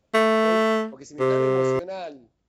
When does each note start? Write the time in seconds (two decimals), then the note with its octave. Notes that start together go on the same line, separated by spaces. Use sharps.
0.14 A3
1.20 C3